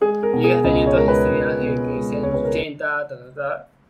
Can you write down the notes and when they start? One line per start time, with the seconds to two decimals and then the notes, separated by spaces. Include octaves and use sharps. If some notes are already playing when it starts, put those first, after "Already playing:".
0.01 G#3 G#4
0.23 A#4
0.33 B2
0.44 G#4
0.64 C#2 D#5
0.87 C#5
0.96 G#3 A#4
1.08 B4
1.28 C#2
1.60 B2
1.93 G#3
2.23 C#2 C#5
2.34 B4
2.45 A#4